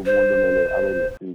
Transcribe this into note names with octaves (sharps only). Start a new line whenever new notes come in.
C5